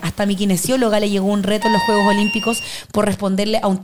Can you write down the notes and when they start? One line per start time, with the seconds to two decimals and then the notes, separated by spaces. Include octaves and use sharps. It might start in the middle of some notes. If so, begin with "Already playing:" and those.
1.62 A#5
2.22 F7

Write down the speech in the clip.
Hasta mi kinesióloga le llegó un reto en los Juegos Olímpicos por responderle a un